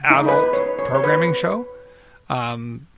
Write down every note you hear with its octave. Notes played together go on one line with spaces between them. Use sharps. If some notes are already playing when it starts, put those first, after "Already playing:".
Already playing: C#3
D#4
B4
C#5
C#5
C#5
B4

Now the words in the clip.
adult programming show, um,